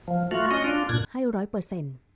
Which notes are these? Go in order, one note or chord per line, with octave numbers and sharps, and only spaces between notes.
F3
A3 F4 F#4
C#4 D#5
D4 F4
A#2 F#6 G#6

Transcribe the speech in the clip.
ให้ร้อยเปอร์เซ็นต์